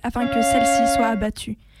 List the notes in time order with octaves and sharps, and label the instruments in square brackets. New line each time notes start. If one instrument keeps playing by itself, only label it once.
[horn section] C#4 F5